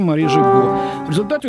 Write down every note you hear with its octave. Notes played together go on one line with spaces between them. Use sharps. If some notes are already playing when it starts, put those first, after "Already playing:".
B3 G4
G3
C#3
C#4